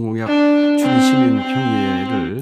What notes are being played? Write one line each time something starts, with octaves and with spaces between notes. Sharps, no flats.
D4
C4
C4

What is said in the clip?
공약 추진 시민 평의회를